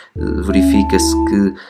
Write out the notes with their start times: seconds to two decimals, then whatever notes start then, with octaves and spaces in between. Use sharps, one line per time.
0.16 D2 A4
0.48 C#4 E5
0.72 A5
0.91 E4